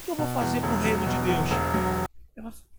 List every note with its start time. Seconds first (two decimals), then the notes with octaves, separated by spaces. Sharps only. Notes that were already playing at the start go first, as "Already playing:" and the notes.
0.18 B2
0.41 E2
0.63 E1
0.85 F#3
1.06 B2
1.29 E2
1.51 E1
1.74 F#3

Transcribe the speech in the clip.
que eu vou fazer para o reino de Deus? Ela,